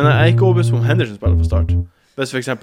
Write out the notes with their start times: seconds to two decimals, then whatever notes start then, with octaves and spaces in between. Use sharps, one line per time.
0.03 C3
0.14 A2
0.20 A#2
1.25 F2
1.35 E2
1.52 E2
1.68 F2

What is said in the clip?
Men jeg er ikke overbevist om Henderson spiller fra start. Hvis f.eks.